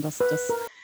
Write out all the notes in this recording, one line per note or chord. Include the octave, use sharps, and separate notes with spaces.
B4
A#4